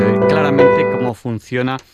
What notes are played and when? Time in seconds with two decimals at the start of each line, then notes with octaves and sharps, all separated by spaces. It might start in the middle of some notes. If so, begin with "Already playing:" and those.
Already playing: A2 G3 B4
0.22 B4
0.59 B4